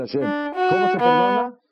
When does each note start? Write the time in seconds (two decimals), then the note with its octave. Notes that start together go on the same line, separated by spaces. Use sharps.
0.22 D4
0.55 F#4
1.00 B3